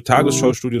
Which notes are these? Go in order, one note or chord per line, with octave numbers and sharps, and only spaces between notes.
C2 C3 D#3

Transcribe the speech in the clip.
Tagesschaustudio,